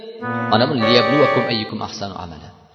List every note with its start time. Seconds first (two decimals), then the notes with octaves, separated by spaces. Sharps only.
0.22 A#2 B3
0.81 C#3 G4 C#5 D5